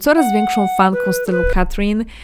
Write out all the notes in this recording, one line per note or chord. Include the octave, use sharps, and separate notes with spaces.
F#5
B4
A4
B4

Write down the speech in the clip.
coraz większą fanką stylu Catherine.